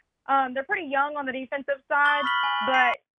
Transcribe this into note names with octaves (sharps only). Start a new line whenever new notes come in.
C#6 D#6 F#6 A6 G7
B5 F6 B6 F#7
G#5
C#6
G#5 C7 D#7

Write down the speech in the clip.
Um, they're pretty young on the defensive side, but